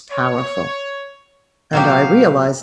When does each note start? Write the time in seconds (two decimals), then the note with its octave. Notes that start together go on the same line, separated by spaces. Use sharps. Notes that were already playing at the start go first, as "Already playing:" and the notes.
0.11 C#5
1.73 B2 F#3 G4 F5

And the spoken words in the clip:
powerful. And I realize